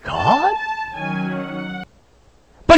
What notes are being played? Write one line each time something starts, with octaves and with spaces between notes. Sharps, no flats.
A5
A5
D#3 F#3 C#4 G#5
F#5